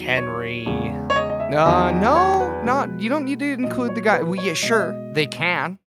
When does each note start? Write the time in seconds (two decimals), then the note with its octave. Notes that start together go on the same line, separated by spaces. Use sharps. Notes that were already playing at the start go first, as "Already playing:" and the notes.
Already playing: E2 D#3 F#3
0.17 C#5
0.66 E2 C#3 G#3
1.10 C#5
1.16 D#5
1.30 D#5
1.40 E5
1.65 E2 D#3 F#3 D#5
2.15 C#5
2.40 B4
2.64 B2 G#3
3.63 A#2 F#3 D#5
3.88 C#5
4.13 B4
4.38 C#5
4.63 B2 G#3 D#5
4.71 E5
4.80 D#5